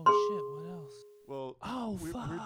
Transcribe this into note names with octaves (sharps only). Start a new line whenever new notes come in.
G#4 C6